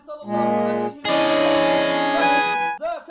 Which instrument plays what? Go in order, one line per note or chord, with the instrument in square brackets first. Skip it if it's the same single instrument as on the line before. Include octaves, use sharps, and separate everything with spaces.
[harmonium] A#2 G#3
[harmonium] C#4 D4 [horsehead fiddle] E4 D#5 [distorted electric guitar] G#4 D5
[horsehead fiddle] B4 G#5